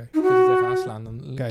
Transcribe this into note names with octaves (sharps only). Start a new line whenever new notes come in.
D#4
F#4